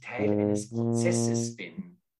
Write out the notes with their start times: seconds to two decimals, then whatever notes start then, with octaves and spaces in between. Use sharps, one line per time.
0.19 G#2
0.73 A#2